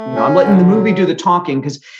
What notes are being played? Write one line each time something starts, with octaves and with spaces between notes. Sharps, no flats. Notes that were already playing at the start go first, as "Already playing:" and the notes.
Already playing: A3
C#4
D3
F#3